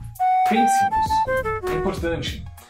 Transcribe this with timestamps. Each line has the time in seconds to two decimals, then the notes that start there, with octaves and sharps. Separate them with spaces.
0.19 F#5
0.55 G5
0.91 A5
1.09 A5
1.26 C5
1.44 A4
1.62 F#4